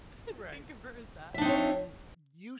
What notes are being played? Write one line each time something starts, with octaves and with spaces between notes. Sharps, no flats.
C4 D4 D#4 C#5 E5